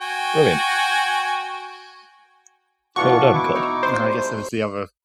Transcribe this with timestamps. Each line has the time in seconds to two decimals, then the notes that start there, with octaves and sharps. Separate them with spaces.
0.01 F#4 G5 G#5
2.96 B2 E3 D4 F4 F#4 C#6
3.33 E4 D6
3.55 D#4
3.83 C5
4.05 G3 A3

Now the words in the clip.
Brilliant. Well done, COD. And I guess there was the other